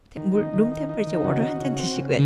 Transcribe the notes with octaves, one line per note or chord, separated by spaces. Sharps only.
D#3
D#4
D#3
D#4
D#4
D#3
C#3 F#4
D#4
C#3
C4
C#3